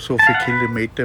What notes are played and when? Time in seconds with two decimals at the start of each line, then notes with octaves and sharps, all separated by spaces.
0.19 A5
0.27 F5
0.34 F#5
0.42 B4